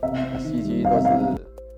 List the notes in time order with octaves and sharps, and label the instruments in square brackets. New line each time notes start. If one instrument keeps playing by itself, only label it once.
[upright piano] C3 E5
C4
D#3
G3
C3 F5
E5
C4 F5